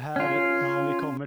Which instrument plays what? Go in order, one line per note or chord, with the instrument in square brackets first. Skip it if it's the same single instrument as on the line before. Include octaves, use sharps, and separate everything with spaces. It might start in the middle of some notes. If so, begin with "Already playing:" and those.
[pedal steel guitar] C#4 F4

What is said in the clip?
här, ja, vi kommer